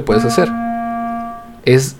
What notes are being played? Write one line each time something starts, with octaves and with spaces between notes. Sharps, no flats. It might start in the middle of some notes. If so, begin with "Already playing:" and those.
A#3
A#3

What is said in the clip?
puedes hacer, es